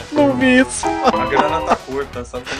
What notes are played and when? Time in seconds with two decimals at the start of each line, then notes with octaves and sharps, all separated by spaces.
0.16 B2
0.83 E4 G#4 G5 A#5
1.13 A2 C5 B5 D6
1.33 D#4 G4 C5 A#5 B5